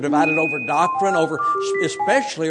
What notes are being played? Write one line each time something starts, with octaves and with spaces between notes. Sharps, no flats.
D4
D#7
C6
G5
F6
D6
G4
B6
G#5